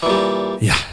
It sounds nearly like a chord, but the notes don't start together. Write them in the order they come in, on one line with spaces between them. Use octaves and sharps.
E3 A#2 G3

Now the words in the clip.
Ja,